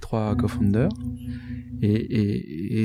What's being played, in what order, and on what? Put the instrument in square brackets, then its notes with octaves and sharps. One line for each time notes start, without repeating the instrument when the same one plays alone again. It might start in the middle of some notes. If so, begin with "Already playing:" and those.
[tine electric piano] C#2 F#2 B2 A#3 B3